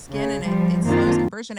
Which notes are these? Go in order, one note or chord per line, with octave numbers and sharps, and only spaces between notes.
C#3
F3 G3
F#2 D#3 A#3 C4 D4 F4